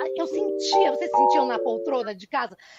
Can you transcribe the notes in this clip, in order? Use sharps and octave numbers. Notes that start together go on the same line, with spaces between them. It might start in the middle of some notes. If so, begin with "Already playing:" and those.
Already playing: G4 C5
D#4 G4 A#4 D5
G4 A#4 D5 G5 A5
F#4 B4 D5 G#5 A#5
F4 A4 C#5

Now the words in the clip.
eu sentia, vocês sentiam na poltrona de casa